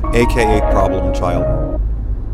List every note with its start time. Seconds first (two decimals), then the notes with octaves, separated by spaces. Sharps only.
0.03 D#4 C#6
0.20 D#4 A#5
0.37 A#3 G#5
0.46 F5
0.54 D#4 C#5
0.62 D#5
0.70 C#4 C#5
0.87 C#4
1.04 C#4
1.19 A#2
1.36 C#3 D#5
1.53 D#4 D#5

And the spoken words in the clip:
aka problem child,